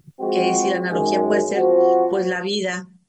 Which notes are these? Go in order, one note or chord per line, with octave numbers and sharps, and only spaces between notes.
F3 G#3 C4 F#4
F#2 D#3 G#3
F3 C4 F#4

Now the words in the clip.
Que si la analogía puede ser, pues la vida,